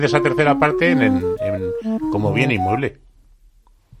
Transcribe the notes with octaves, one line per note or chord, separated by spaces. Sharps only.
F4
C#4
F#4
C4
A4
D#5
A#4
A3
D#4
D3
F#5